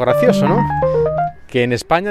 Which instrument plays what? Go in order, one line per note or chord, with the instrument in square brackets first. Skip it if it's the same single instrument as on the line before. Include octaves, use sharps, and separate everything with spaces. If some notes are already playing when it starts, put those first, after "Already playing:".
[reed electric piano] D3 D5
G3 D5
D3 A#5
A#5
D2
G#5
D#3 C5
A#4
C2
D#5
F5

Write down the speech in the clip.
gracioso, ¿no? Que en España